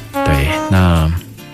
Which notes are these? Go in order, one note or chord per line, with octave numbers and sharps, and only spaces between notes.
C#4
D#4